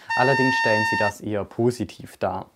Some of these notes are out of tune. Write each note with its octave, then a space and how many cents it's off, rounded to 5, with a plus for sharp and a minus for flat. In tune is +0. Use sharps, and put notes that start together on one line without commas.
A#5 -40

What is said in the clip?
Allerdings stellen sie das eher positiv dar.